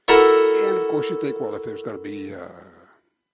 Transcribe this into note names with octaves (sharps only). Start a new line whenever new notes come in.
E4 F#4 A4 A#4 F#5 A#5